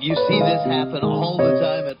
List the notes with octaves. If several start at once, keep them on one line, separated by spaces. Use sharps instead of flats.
D5
B4 C#5
D#3 G#3
D#5 F5
C3
D#3 G#3
C3 C#5 D#5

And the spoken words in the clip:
you see this happen all the time at